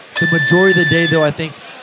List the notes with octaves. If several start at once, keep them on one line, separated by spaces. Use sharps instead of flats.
A6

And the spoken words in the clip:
The majority of the day, though, I think